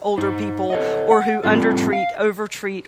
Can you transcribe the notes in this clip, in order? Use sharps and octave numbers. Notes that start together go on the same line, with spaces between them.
D#4 C5
A4 C#5 D#5
F#5
G3 C4 F4 A4
F5